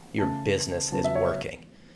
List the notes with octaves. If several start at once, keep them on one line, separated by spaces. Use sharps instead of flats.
C#3 A3 A5
C#3 F#3 B3 A5
E5
C#5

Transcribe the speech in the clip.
your business is working.